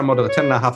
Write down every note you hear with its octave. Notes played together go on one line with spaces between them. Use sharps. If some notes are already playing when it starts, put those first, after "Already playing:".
B4
C#5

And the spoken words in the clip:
amot, ten and a half